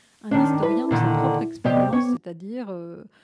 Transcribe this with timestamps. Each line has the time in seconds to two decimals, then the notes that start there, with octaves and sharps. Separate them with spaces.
0.31 D#3 C#4 D4
0.63 E4 B4
0.91 A#2 D3 D#3
1.65 C3 B3 G4 D5 D#5
1.93 B3 C#5